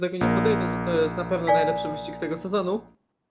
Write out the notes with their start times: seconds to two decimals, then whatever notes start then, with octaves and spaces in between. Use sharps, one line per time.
0.21 A#1 A#3
1.47 D5 G#5 B6